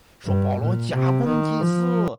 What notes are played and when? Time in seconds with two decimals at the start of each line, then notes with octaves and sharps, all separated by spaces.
0.25 G2
0.59 A#2
0.93 C3
1.27 D#3
1.61 F3